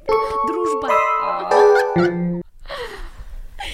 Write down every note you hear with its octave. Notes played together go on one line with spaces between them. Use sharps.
A4 C#6
D5 D#5 B5 C6 D#6 E6
G#4 B4 D5 F#5 G5 A5
F3